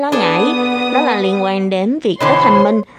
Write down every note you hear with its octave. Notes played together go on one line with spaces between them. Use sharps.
B3 D4 G#4 A4 D#6
B2 D3 E3 C5 C#5 C6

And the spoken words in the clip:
lá ngải? Đó là liên quan đến việc Tết Thanh Minh